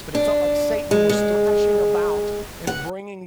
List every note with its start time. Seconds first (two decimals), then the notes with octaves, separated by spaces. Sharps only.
0.15 D4
0.91 G#3
1.09 G#3
2.67 F#5